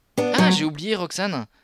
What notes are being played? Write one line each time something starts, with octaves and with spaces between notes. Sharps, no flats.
B3 D4
F#3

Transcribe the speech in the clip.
Ah, j'ai oublié Roxane,